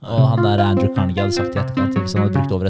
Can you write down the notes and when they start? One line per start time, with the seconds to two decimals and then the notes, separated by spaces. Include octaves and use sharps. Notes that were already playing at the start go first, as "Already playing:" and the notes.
0.18 C3
0.37 F4
0.58 F4
0.77 C4
0.96 C3
1.17 F4
1.37 C4
1.56 C3
1.77 C4
1.96 F#3
2.16 F#3
2.35 C#3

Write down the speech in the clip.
Og han der Andrew Carnegie hadde sagt i etterkant at hvis han hadde brukt over